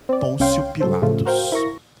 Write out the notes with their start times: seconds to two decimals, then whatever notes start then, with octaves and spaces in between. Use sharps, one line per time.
0.09 C4 D5
0.40 C2 C#4 C#5 F5 G5 C6
0.80 C#3 F#3 A4 C5
1.02 A2 C#3 F3 A3 F4
1.26 F#4 A#4 C5 F5 G5
1.52 E4 A#4 C#6 A#6